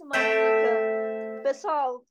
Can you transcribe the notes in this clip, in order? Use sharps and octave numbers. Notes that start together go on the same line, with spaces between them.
A3 C4 E5 G5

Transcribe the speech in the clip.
uma dica. Pessoal,